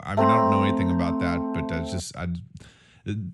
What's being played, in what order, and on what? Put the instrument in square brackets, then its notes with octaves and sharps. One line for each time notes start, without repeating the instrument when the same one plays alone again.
[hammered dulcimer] A3 C4 A#5